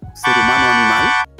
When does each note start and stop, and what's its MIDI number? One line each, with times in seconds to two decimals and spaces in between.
0.24 1.21 78
0.24 1.21 81
0.24 1.21 83
0.24 1.21 85
0.24 1.21 86
0.24 1.21 91